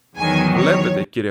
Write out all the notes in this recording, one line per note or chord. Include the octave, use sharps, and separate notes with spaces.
E2 D#3 F#3 G#5
C#5